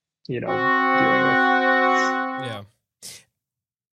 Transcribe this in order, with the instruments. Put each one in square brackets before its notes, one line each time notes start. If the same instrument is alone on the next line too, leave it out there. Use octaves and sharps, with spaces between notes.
[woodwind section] C4 F#4